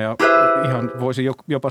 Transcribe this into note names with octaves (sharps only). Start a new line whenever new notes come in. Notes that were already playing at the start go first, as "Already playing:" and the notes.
E4 G4 G#4 B4 C5 E5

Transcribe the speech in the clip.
ja ihan voisi jopa